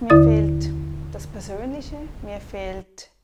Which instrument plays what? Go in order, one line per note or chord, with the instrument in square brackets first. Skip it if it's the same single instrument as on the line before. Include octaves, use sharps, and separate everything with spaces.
[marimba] D#2 D3 E4 D5 D#6 A6